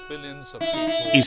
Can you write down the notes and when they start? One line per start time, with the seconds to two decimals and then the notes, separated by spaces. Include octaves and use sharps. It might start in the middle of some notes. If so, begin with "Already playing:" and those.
Already playing: F#4
0.61 E4
0.73 D#4
0.87 E4
1.05 E4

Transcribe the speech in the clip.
Из